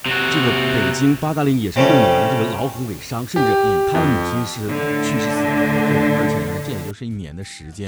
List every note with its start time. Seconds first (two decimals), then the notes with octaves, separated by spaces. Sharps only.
0.06 C3 F#4
1.76 C3 F3 G3 A3 C#4
3.36 G4
3.95 F2
4.69 A2 D3 D4